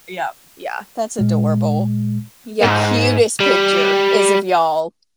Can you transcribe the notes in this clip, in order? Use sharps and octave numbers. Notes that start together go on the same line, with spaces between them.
A#2 G#3
G#2
G3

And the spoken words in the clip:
Yeah. Yeah. that's adorable. Yeah. The cutest picture is of y'all